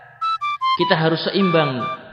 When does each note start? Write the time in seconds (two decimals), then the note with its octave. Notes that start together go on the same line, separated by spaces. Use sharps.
0.21 E6
0.41 D6
0.61 C6
0.80 B5
1.41 D6
1.80 D6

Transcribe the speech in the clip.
Kita harus seimbang